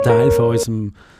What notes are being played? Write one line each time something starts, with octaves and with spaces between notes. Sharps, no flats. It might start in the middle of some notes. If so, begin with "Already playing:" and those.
Already playing: C#5
A#4